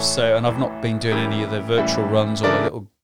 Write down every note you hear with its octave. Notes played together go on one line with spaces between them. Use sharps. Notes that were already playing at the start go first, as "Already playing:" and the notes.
Already playing: A1 A2 E3 A4 C#5
A1 A2 E3
A2 E3 G3 C#4 E4 G4 A#4
A2 E3 G3 C#4 E4
C#3 E3 A3 D4 A#4 D5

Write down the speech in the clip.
So and I've not been doing any of the virtual runs or the little